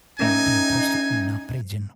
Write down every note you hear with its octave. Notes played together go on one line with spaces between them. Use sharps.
C#4 D#4 A#4 E5 G#5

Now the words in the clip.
bio prosto unapređen